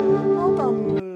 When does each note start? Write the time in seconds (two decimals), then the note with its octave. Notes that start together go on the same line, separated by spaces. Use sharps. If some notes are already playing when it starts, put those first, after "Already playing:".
Already playing: A3 D4 G4
0.09 D3
0.47 A3
0.85 D#3